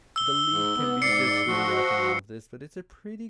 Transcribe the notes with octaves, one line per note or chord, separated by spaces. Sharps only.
E6 G7
G#2
B3
G#2 D5 C7 C#7
F3 F#4